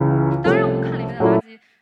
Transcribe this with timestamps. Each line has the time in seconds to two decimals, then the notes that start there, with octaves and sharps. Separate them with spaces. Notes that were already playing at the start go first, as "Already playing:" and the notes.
Already playing: C#2 C#3 E3
0.45 C2 C3 F3 A3 C#4
1.20 A#2 F#3 A3 C#4 E4